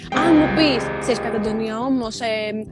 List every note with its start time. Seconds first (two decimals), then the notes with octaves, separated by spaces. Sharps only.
0.12 C#2 G#3 C4 G4 G5